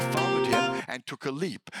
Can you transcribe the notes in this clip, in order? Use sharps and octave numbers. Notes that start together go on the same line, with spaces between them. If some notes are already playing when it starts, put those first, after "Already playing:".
Already playing: C3 F3 A#3
G4
F4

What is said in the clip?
followed him and took a leap.